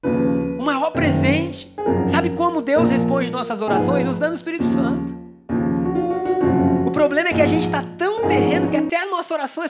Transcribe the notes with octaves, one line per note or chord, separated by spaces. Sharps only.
D#2 C#3 F3 B4
F#1 F#2 D#3
G#4
G#1 F#2 F3 A#4
A#1 A#2 F3 A#4
A#1 G#2 F3 G#4
B4
B4
D#2 C#3 F3
D#2 C#3 F3
F#4
F4
F#4
F#4
F#1 F2 C#3 F3 F#4
A#1 G#2 F3
A#4
G#1 G#2 F3 G#4
C#4
B3
C#4
D#4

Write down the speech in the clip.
O maior presente. Sabe como Deus responde nossas orações? Nos dando o Espírito Santo. O problema é que a gente está tão terreno que até a nossa oração é